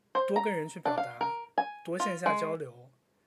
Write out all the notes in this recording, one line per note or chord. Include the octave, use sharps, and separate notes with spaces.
C5
A#5
D4
F5
A#4
G#5
F4
G#3